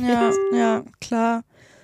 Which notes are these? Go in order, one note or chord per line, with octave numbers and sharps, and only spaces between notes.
G4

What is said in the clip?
Ja, ja, klar.